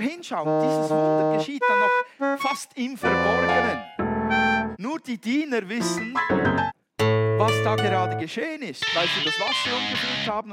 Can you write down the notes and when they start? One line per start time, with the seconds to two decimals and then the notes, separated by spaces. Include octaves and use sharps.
0.44 D#3
0.90 D#3
1.62 B4
2.21 C#4
2.40 C#6
3.03 F2 F#4 B4 C5 D5
3.49 F5 F#5 G#5
3.99 E1 A3
4.30 G5
5.80 F3 E4
5.97 B6
6.15 B5 C6 E6 G#6 A6 B6
6.29 C2 D3 F#3 C#4 C5
6.44 A#1 F#2 C#3 C4 G6
6.58 G#5 A5 G6
6.99 A2
7.48 D5
7.78 F#5
8.83 A4 A#4
8.97 D3 E4
9.27 A4
9.47 D5 C6
9.66 G#2
9.95 C#2